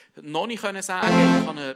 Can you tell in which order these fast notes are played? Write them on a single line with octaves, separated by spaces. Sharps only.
A3 F3 C4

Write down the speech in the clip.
noch nicht können sagen ich habe eine